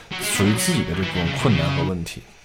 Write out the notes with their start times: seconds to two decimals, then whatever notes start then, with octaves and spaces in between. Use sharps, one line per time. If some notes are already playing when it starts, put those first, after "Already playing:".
0.12 F#3
0.23 G#3
0.35 B3
0.46 F#3
0.58 F#3
1.03 E3
1.15 D#3
1.26 C#3
1.38 B2
1.50 C#3